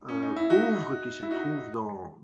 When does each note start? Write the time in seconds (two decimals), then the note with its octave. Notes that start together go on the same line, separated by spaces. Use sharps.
0.09 C#4
0.23 D#4
0.36 E4
0.50 D#4 F#4
1.23 E4
1.31 D#4 F#4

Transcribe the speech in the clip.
euh, pauvres qui se trouvent dans,